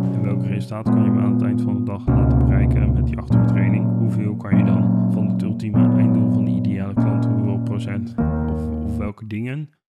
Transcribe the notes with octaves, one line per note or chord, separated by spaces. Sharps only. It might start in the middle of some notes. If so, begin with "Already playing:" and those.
Already playing: B2 F#3 C#4
A#2 G#3 B3
C#2 B2 A#3 C#4
A#2 F#3 A#3 C#4
A#2 F#3 A#3 C#4
A#2 F#3 B3
A#2 A#3 C#4
D#2 D#3 A#3